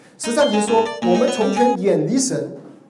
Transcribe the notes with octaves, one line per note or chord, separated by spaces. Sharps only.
D#4
C6
G#3
G#2
D5
A#2
D#4
B3
G3
G#4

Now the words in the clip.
十三节说：“我们从前远离神，